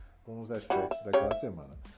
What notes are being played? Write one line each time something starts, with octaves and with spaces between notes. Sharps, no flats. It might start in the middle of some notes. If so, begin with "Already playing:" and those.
E3 G3 F#4
E5
C#3 G4 C#5
E5